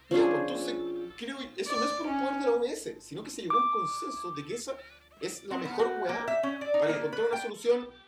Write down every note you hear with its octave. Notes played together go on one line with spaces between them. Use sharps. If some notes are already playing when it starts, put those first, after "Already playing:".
F3 C#4 D4 G#4
D5
C#4
D6
C4
B3
F#4
A#3
E5
C#4
D5
D#4
A#3
B4
G5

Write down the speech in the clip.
Ya, pues entonces, creo que eso no es por un poder de la OMS, sino que se llegó a un consenso de que esa es la mejor weá para Sí. encontrar una solución